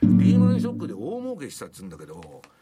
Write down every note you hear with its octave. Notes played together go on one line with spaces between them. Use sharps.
A2 F#3 A#3 D4